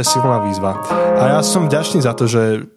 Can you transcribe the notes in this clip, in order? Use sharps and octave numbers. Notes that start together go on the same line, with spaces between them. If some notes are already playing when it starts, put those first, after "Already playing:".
D#4
C#5
F3 G#3 B4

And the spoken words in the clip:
je silná výzva. A ja som vďačný za to, že,